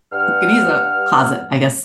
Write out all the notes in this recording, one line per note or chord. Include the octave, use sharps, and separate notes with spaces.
G2 F#5 F6